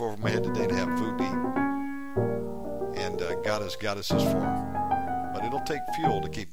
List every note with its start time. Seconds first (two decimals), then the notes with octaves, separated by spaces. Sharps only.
0.22 A#1 A#2 F#3 B3
0.35 A#3
0.47 B3
0.59 A#3
0.71 B3
0.87 B3
1.03 B3
1.20 C4
1.32 B3
1.44 C4
1.56 C#4
2.16 A#1 A#2 G3 A#3
2.65 D4
2.81 G4
2.97 G#4
3.14 A4
3.30 A#4
3.46 C5
4.10 F2 C3 D#3 G#3 D5
4.26 E5
4.43 F#5
4.75 G#5
4.91 G5
5.07 F#5
5.24 F#5
5.40 G#5
5.56 G5
5.72 F#5
5.88 G#5
6.04 D#2 D#3 G3 A#3 G5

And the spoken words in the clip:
over my head today and have food to eat, and uh, God has got us this far. But it'll take fuel to keep